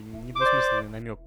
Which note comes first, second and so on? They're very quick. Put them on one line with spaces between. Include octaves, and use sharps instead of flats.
D6 C5 D5